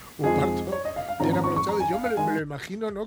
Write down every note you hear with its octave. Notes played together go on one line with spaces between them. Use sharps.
F2 F3 G#3 D#4 G#4
C#5
D#5
F5
F5
G#1 G#2 F3 C#4 A#5
A#5
C#6
C#6
A#5
G#5
F5
F5
D#3 G#3 G#5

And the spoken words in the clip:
un parto bien aprovechado y yo me, lo- me lo imagino, ¿no?